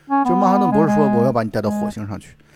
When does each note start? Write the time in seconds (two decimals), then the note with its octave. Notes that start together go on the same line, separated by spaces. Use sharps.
0.10 C#4
0.25 B3
0.72 G#3
0.87 G#3
1.65 G#3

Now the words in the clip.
就是曼哈顿博士说我要把你带到火星上去，